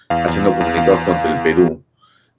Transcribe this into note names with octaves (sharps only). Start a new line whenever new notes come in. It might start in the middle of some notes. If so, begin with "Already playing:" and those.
E2 F5
E2
E2
E2
E2 F5